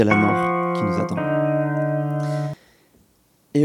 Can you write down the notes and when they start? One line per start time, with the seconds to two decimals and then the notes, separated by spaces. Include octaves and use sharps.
0.11 F3 F#5 C#6
1.17 D3 D#4